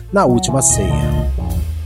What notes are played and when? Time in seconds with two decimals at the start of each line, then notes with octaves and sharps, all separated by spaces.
0.28 F#3
0.48 C3 E3
0.70 D2 A#2 D#5
0.90 D3 A3
1.38 B1 F2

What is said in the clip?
na última ceia.